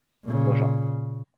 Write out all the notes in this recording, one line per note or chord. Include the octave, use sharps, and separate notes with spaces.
A#2 C#3